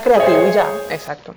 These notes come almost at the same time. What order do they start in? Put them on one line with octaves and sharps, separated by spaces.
G#4 C#5 C5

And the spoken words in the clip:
creativo y ya. Exacto.